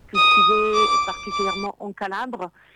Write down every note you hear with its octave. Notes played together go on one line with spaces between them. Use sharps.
D#6
D6
D6